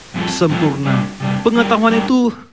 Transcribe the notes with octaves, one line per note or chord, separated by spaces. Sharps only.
G2 F3 C4 F4 A4
G2 F3 C4 F4 A4
C3 G3 D4
C3 G3 D4
G3 D4 G4 A#4
G3 D4 G4 A#4